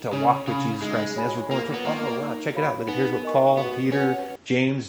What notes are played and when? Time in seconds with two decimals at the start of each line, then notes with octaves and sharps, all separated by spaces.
0.13 C#3 C#5
0.47 C#3 F5 B5
0.82 G#3 D#4
1.16 F#4 C#5 G#5 B5
1.51 A#3 F4
1.74 B3
1.85 A#3 A#4 D#5 A#5 C#6
2.20 D#4
2.53 F#4 C#5 F5 B5
2.88 B3 D#4
3.23 A#4 D#5 G#5 C#6
3.57 B3 F#4
3.92 C#4 B4 F#5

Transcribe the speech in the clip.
to walk with Jesus Christ? And as we're going through, oh wow, check it out. Look at here's what Paul, Peter, James,